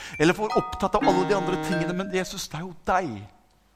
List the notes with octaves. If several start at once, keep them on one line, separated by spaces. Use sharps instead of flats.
D7
F#5 A#5 D#6
D#3 C#4 D#4 G5
D#5 G6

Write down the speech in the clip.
Eller for opptatt av alle de andre tingene. Men Jesus, det er jo deg.